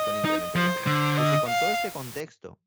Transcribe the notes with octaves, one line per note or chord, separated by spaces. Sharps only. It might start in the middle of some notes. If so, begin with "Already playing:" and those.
Already playing: D#5
D#4
F3 C5
D3 C5
D#5
F5